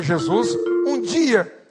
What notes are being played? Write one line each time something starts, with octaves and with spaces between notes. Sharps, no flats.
E4
F4
A#4
A4
F4